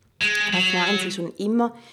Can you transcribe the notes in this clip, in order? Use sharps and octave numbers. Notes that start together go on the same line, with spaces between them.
G#3
F#3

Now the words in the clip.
Vielleicht waren sie schon immer